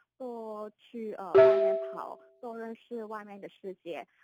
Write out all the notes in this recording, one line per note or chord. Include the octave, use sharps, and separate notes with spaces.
G4 E5